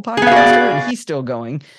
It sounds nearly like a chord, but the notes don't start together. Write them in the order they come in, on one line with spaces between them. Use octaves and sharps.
G#4 B3 F5 F#4 D5